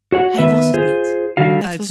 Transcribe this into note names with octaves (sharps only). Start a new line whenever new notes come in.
F#4 C#5 F#5
D#3 B3 B4 E5
F4 G#4 C5
D3 D#3 G3 F#4 F5